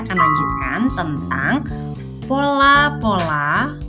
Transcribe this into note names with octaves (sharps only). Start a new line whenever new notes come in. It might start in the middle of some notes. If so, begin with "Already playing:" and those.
C6 C#6 D#6 E6 B6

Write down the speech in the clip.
akan lanjutkan tentang pola-pola